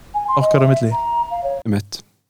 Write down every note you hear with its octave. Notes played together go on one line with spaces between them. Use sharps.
G#5
C6
D#5
E5
A#5
F5
C#5